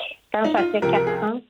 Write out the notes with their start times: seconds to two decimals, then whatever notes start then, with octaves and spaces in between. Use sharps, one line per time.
0.45 D#4
0.57 F4
0.82 C#2 C3 F3 A#4
0.95 A#4
1.07 G#4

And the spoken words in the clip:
quand ça fait quatre ans